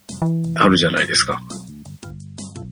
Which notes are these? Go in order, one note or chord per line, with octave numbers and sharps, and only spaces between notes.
E3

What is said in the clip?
あるじゃないですか。